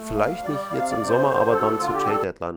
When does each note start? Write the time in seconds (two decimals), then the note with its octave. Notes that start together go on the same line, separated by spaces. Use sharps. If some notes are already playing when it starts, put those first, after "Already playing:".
Already playing: A3
0.17 D2 F5
0.45 G3 D5
0.72 C3 F5
0.89 D5
0.99 C3
1.08 C5
1.25 D3 C5
1.53 D2 A4
1.80 D3 F4
1.94 G4
2.07 G3 A4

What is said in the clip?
Vielleicht nicht jetzt im Sommer, aber dann zur Trade Deadline,